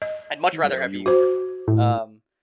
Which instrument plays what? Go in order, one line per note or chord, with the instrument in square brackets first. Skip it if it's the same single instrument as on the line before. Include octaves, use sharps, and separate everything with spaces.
[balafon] D#5
F#4 C5
[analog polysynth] A2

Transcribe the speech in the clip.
I'd much rather No, have you Igor. Um,